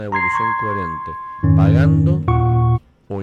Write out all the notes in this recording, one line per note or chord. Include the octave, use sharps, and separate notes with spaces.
A#5 C6 G#6 C7
C6 C#6 G#6
F2 G#2 D#3 C#4
D#2 A#2 F4 F#5 C#6